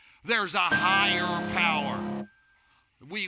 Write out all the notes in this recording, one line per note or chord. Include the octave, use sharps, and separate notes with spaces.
G#2 F3 G6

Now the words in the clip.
there's a higher power. We,